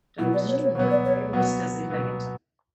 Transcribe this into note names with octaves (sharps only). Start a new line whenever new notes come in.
B2 F#3 B3 E4
D5
C#5
C#5
B2 F#3 B3 C#5
D5
C#5
B2 F#3 B3
B2 F#3 B3